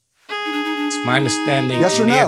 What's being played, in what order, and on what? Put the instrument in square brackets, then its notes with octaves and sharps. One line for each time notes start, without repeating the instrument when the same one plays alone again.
[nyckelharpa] G#4
[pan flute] D#4
D4
D#4
D4
D4
D#4
[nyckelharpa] G#4
[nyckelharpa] D#4 [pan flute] F4
[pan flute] G4